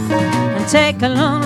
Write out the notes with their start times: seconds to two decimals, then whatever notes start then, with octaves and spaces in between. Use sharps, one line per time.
0.10 D#4 C#5 A#5